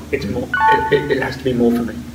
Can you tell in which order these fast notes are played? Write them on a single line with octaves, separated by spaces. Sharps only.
F#6 C#6 A5